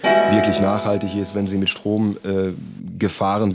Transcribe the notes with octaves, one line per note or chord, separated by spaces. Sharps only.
G3 G#3 B3 E4 F#4 E5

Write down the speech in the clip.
wirklich nachhaltig ist, wenn sie mit Strom äh, gefahren